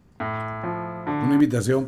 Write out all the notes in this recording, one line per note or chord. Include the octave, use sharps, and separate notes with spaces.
A2
F3
D3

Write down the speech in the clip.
Una invitación